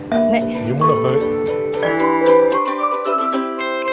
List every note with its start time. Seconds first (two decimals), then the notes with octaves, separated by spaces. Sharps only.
0.12 A#3 E5
0.81 A4 C#6
1.83 E3 D5
2.21 B4 C5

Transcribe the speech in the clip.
Nee. Je moet naar buiten.